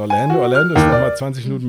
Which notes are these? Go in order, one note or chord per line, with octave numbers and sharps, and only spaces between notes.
G#5
F#4
F6
D#2
D5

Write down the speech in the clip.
Orlando. Orlando ist nochmal 20 Minuten mhm.